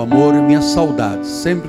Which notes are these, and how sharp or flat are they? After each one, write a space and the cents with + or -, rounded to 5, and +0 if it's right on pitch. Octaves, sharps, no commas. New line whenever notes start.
D4 +0 F#5 +0